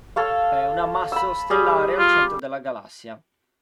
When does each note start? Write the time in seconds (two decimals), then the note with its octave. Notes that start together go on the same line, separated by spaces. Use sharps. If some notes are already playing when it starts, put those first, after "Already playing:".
0.16 A4 C#5 F5
1.12 B5 E6
1.50 G3 G#4
1.99 F4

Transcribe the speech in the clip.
eh, un ammasso stellare al centro della galassia.